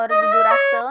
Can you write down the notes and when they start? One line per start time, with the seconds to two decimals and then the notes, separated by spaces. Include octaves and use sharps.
0.11 D#5
0.22 D#5
0.32 E5
0.51 C#5